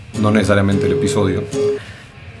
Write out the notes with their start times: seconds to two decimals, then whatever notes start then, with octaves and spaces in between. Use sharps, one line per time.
0.14 A2 G3 C4 C#4 D#5
0.71 D3 B3 G#4
1.52 D2 A2 C4 G#4 C#5 D5